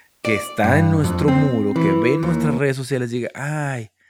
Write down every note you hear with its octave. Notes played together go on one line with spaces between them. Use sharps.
D5
G2
F2
C4
E3
D#2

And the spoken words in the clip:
que está en nuestro muro, que ve nuestras redes sociales, diga, ay,